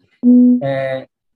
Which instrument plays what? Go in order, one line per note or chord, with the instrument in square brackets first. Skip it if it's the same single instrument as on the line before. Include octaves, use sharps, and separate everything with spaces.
[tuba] B3